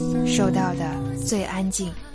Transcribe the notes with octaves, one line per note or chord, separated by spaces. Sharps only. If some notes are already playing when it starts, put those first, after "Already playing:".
Already playing: E3 B3 D#4 B4
B3
C#3
C#4
C#4
A2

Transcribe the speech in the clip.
受到的最安静，